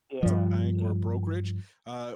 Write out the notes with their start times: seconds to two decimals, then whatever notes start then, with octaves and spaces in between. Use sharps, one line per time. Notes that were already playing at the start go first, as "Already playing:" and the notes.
0.23 G2 F3